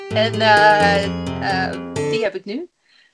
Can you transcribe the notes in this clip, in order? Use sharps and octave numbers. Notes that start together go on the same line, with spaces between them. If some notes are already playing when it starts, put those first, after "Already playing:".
Already playing: G4
A2
G#3
D#3 A4
G#4
F2 G4
G#4
F2
C3
F2
F2
D3 A4